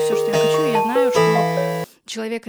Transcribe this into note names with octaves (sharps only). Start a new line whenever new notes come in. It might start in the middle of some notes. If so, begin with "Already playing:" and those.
Already playing: D#3 D#4
G#4
D#3 D#4 E5
C#6
A5
B4
E3 E4 A4
F5
C#5